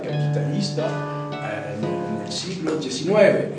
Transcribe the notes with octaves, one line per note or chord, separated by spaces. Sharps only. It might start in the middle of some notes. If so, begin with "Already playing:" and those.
D3 G#5
D4 G#4 B4
E5 F#5
F3 G#3 B4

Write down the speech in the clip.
capitalista en, en, el siglo XIX.